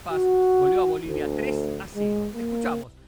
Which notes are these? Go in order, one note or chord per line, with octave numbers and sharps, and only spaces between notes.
F#4
D2
G#3
A#3